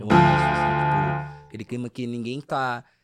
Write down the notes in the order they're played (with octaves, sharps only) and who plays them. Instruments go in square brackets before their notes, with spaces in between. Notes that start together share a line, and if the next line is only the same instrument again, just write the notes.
[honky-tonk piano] D2 F3